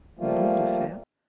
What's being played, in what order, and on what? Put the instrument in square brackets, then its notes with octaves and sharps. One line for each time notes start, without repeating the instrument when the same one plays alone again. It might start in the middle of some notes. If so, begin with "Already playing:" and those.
[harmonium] F3 G3 A3 A#3 F4